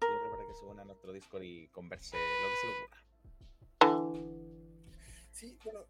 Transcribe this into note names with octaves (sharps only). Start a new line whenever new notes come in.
A#4
B4
D3 E3